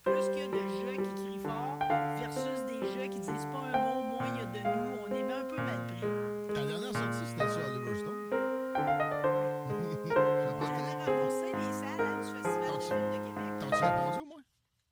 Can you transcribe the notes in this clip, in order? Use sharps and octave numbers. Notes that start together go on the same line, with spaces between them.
G3 C5
G3
G3
D3
G5
D3 F5
C4
G3
D3
C4 G5
A#2
G#3 F5
C4
A#2
G#3
G#3
A#2
G#3 D#5
G#3
C4 A#4
D3 G5
F5
D#5
D5
D3 C5
G#3
A#4
D3 C5
D3
C4 G#4
G#2
G#2 A#4
F3 G#4
G#2 C5
G#2
D#5
F3 F5